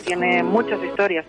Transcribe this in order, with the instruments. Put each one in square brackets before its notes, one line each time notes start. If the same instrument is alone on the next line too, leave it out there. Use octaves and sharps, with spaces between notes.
[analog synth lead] B2 [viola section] C#4 E4 G#4 B4